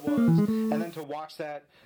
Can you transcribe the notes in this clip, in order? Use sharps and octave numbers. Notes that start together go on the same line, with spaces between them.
D4
A#3
E3
G#3
A3